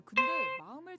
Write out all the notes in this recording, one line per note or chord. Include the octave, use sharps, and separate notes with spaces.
C5